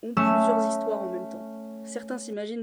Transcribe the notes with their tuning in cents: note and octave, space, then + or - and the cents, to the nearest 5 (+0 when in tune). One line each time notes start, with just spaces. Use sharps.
A3 +5 C#4 +0 E6 +0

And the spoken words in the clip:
ont plusieurs histoires en même temps. Certains s'imaginent